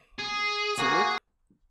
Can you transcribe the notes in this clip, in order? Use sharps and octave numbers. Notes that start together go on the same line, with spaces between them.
G#4
A#3 F#4 G#4 G#5